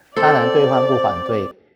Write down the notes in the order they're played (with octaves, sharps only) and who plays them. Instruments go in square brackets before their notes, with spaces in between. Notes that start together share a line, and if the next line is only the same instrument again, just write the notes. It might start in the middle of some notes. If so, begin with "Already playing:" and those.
[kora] C4 A4 [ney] C5 [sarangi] D5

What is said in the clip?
当然对方不反对，